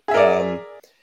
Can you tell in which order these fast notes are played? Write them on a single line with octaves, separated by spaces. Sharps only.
G#4 E5 A#4 D5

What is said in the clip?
Um,